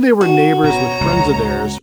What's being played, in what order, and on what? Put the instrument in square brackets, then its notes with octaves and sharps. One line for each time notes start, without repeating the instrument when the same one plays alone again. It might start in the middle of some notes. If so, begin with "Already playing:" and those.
[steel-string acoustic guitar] F#4
[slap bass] B2 [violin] C#5 A#5
[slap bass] C#2